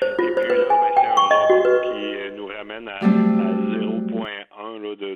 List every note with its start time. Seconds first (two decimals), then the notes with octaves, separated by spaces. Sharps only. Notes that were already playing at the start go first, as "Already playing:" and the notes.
0.02 C5
0.19 F4
0.37 C5
0.50 B4
0.70 G#5
0.97 G5
1.17 C#6
1.31 D#5
1.50 F#4
1.65 B4
3.01 F#3 G3 A3 C4